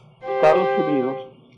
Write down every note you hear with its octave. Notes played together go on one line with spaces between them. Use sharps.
G4 C5